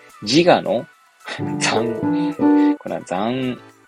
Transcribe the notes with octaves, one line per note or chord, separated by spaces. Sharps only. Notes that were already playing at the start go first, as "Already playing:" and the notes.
D3 F3 G3 F4 G4
E4 G4 A4 A#4 D#5 F5
E3 F3 D4 B4
D4 F#4 A#4 B4